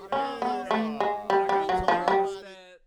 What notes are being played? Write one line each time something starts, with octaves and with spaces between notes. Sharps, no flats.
C#4
B3
A3
G#3
G3
G3
F#3
F3
G3